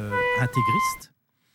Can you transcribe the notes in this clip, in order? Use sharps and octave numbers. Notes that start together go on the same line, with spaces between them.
B4
C6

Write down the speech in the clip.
intégristes,